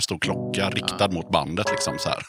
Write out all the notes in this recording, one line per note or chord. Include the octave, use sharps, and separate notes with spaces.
G2 B2
C#5 A#5 B5 E6 G#6 B6